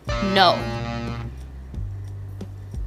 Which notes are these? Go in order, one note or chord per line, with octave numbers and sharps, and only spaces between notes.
A#2 D5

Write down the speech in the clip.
no.